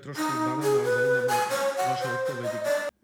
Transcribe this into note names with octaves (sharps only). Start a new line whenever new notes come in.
D#4
G#4
B4
G#5
C#5
F#5
C5
C5
D#5
D5